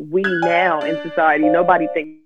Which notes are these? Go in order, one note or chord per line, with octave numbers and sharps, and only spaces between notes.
F6 F#6 G#6
D5 G#5
D4
C5 D5 F5